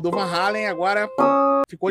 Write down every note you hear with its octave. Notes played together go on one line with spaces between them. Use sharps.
C5
C#4 D#6 E6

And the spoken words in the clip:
do Van Halen, agora ficou